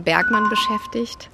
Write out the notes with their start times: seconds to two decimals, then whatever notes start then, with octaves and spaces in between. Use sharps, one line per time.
0.21 F#6
0.33 C6
0.45 C6
0.57 C6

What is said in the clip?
Bergmann beschäftigt